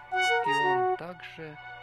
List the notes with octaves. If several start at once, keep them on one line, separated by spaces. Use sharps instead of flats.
F#4 F#5
A#4
G#4 A#5
F#4